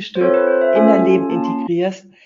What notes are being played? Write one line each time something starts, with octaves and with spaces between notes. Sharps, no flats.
C5
C4 F4 A4 C#5
B4
C5
E5
C#4 F4 A4 G#5
G#5
A#3 C#4 F4 A5
C6